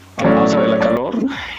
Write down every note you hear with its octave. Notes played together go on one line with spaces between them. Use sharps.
A2 F#3 A3 C#4 D5
C#5
D5